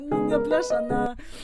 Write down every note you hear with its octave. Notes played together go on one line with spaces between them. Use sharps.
C#3 G#3 B3 G#4
A#4
B4
D#5
C#3 G#3 B3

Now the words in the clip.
не на пляж, а на,